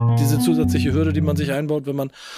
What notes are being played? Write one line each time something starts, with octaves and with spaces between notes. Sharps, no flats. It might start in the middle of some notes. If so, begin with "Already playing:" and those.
Already playing: A#2
A#3
B3
F#2
F#2
E3